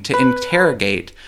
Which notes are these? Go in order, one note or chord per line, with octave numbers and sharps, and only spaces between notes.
B4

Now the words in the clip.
to interrogate,